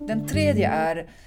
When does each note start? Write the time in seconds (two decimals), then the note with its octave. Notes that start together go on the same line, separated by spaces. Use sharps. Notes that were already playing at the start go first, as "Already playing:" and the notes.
Already playing: D4
0.11 D3
0.33 G2 G4
0.55 A3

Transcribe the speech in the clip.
Den tredje är,